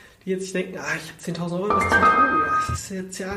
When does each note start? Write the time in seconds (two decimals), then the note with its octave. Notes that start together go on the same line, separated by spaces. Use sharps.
1.70 D6
1.81 C7
1.92 G6
2.03 D#6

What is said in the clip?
die jetzt sich denken, ah, ich habe 10.000 Euro investiert, oh, das ist jetzt ja